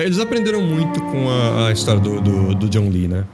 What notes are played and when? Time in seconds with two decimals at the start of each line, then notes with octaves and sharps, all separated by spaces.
0.14 A#4
0.68 F3 D4
1.26 A3 F4
1.69 G#2 C#3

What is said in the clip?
É, eles aprenderam muito com a, a história do, do, do John Lee, né?